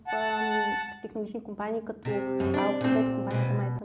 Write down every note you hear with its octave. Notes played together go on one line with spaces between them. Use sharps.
F#5 A5
C3
F#2
D4 D5
A#2 C4
B2 C#4